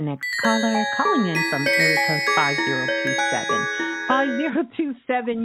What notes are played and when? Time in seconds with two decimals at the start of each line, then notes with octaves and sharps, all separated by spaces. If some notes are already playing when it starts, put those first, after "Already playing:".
0.23 B6
0.33 A#6
0.43 C#5 G#6
0.75 G#5
1.05 G#4
1.35 E4 B6 D#7
1.66 C#5 C#7
1.73 B6
1.80 A#6 C#7
1.96 G#5 B6
2.27 G#4 G#6
2.58 E4
2.88 C#5
3.07 G#6
3.18 G#5 F#6
3.49 G#4
3.80 E4
4.11 C#5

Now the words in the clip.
next caller calling in from area code 5027. 5027,